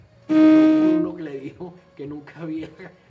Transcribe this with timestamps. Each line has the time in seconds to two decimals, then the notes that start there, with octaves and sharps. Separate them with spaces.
0.32 D#4